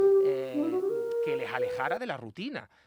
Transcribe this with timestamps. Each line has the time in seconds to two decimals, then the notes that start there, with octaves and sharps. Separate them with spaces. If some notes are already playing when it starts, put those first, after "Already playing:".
Already playing: G4
0.53 D4
0.63 E4
0.71 F#4
0.81 G4
0.90 A#4
1.57 B4